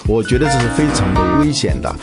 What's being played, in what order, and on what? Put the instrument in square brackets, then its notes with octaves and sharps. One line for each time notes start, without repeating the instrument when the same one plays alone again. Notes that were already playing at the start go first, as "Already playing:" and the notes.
[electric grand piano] F#6
A#4 F5 A6
[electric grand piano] C#4 [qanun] D#4
[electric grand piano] G2 A#2 B3
[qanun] D#4 [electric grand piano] A#5 D6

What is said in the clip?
我觉得这是非常的危险的。